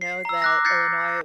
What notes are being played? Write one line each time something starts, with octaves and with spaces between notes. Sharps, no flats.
C7
A#5 E6
D6 F#6 A#6
G6 A6 A#6 C7 C#7